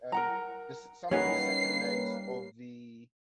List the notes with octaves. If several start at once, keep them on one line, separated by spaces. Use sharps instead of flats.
A#4 F#5 A#5
G3 A#3 C#4 D#4 B4 C#5 F#5 C7